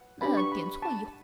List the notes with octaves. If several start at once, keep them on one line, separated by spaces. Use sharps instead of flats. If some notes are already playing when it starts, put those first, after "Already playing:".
D4 G4 B4 B5
C#6
B5
A5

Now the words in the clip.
那点错一